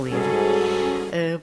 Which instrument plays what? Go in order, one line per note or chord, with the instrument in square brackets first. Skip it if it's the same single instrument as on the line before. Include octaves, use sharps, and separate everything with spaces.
[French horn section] G#2 F#4 [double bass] G3 [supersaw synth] C#4 G#4 [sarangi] A4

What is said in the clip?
ler. Uh,